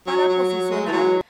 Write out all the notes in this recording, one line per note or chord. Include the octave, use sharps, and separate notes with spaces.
F#3
F#3
F#3
G#3
E3
F#3